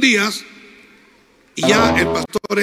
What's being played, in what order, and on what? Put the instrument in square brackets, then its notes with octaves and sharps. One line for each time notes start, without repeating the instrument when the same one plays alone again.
[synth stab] C3
D3
E2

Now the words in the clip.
días y ya el pastor